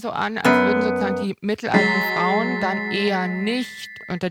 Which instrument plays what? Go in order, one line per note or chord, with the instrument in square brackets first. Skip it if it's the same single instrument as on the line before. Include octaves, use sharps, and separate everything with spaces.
[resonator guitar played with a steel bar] F#2 B3
[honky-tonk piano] F#3 G#3 [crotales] A6 B6 C7